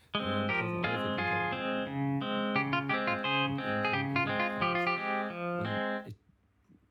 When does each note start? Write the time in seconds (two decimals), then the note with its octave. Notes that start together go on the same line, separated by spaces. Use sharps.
0.15 G#3 C4
0.49 F3 G4 A#4
0.84 G#3 C4 F4 G#4
1.18 F3 F4 G#4
1.52 G#3 C4
1.87 C#3
2.21 G#3 C4
2.56 C#3 G4
2.73 F4
2.89 G#3 C4 G4
3.07 F4
3.24 C#3 G#4 C5
3.58 G#3 C4
3.85 G#4
3.93 C#3 G4
4.16 F4
4.27 G#3 C4
4.40 F4
4.61 F3 G4
4.75 F4
4.87 G4
4.96 G#3 C4
5.30 F3
5.65 G#3 C4